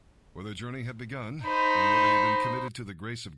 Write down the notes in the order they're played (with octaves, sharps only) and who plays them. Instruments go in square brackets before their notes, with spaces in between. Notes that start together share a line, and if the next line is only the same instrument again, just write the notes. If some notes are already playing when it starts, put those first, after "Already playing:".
[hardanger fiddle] D#4 C5 [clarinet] B5